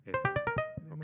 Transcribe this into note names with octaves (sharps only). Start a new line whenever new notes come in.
C5
G4
D5
A#4
D#5